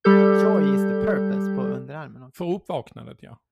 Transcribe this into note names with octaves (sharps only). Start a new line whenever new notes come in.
G3 G4 A4 G6